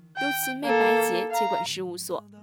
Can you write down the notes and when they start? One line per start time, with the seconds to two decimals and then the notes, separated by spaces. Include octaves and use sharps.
0.16 G5
0.64 A#3 A4
1.30 F5 A#5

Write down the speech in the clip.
由其妹白洁接管事务所。